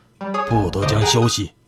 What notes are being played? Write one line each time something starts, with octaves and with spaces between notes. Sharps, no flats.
G3
G#4 C#5 D#6
A1 G#5
G1 C#2 C#3 C5 D#5 D6
G#4 F#5 G5 A#5
D#6 F#6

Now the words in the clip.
不得将消息